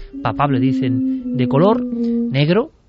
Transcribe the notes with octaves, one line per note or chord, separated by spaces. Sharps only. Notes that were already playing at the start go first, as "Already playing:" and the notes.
C#4
C4
B3
A#3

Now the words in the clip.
papable, dicen, de color negro